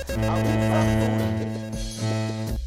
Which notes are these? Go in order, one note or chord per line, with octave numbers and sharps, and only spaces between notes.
A2
A2